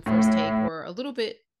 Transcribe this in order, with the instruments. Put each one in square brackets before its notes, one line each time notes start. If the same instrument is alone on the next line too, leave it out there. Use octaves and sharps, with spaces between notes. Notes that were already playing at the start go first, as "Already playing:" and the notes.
[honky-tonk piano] A2